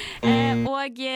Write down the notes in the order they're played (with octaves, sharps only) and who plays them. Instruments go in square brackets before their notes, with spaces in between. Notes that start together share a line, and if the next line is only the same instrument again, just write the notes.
[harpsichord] A#2